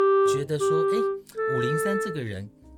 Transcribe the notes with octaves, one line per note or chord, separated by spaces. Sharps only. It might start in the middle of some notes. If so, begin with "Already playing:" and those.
Already playing: G4
G4
A4